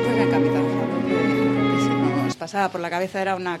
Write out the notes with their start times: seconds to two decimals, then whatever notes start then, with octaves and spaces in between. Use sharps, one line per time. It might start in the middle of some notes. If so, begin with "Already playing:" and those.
Already playing: B2 G#3 C#4 A#4
1.07 A4
1.53 G#4
1.97 F#4